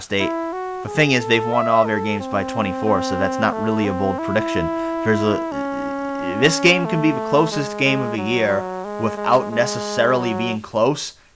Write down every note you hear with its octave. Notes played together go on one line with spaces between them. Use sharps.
E4
F#4
G#4
A4
E5
A4
C4
C4
A3
C4
E4
C#4
A3
G#3
G#3
F#3
G#3
G#3
G#3
F#3